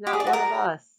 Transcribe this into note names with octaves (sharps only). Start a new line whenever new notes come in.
G4
G#4
D5
F#4
A#4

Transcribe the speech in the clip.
not one of us.